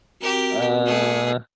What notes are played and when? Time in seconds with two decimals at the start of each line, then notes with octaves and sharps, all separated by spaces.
0.20 C4 F#4 G4 A#4
0.85 A3 G#4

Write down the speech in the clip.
uh,